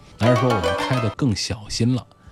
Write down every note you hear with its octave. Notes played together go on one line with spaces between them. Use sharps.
E4 D#5
F#4 G4
G3 C#4
B4 D5 G5
D4 A5 A#5 C6
D#5 E5